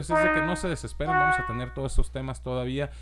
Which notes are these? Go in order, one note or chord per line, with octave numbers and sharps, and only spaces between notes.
D#4
F#4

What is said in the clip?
es de que no se desesperen, vamos a tener todos estos temas todavía.